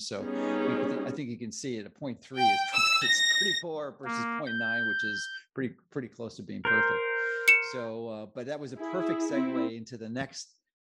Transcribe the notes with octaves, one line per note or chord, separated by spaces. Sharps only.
G3 B3 C#4 D#4 G#4
G5
E6
A#6
A#3
G6
A#4 C5
C#7 E7
E4 G#4
C4 E4